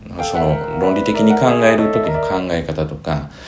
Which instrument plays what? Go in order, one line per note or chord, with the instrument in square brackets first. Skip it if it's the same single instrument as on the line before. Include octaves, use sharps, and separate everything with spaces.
[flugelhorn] A4 [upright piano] F5 G5
[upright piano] E5 F#5
[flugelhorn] A#4
[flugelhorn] B4 [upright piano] D5 E5
[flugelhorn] A#4 [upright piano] D5 E5
[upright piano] E5 F#5
[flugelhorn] G#4 [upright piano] D5 E5
[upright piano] E5
[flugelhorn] A4 [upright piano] C#5 D#5
[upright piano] E5
[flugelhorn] A#4 [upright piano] D#5
[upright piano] D5 E5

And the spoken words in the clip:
その論理的に考える時の考え方とか